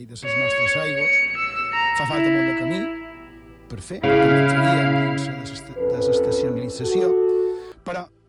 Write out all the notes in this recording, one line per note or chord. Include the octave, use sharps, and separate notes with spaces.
C#5
C#7
E6
A#5
E4
C#3 E4 F5
F2 C#4 A4 B4
F#4 A4